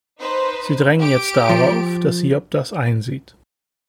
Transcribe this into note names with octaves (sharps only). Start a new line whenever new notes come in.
D#4 B4 C5
G4 D7
F3